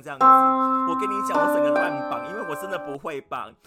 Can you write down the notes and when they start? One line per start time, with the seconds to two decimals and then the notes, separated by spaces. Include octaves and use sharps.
0.21 C4
1.34 D4
1.76 G5